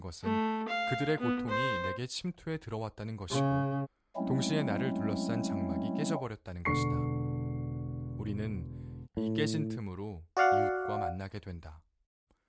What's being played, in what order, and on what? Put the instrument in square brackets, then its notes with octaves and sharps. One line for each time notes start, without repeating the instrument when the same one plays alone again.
[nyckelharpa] A3
F5
B3
C5
[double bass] C#3
[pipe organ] F#3 G#3 A3 C4 C#4 E4
[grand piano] E1 D3 C#6 C7
[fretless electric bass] A2
[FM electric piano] F#4 D5 F5 F#5